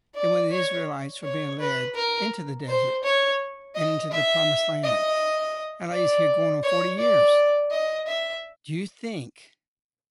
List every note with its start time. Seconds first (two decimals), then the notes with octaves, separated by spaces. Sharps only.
0.15 D5
0.51 C#5
1.24 C#5
1.59 B4
1.95 A#4
2.67 C5
3.03 C#5
3.75 D#5
4.11 E5
4.83 D#5
5.91 D5
6.63 C#5
6.98 D5
7.71 D#5
8.07 E5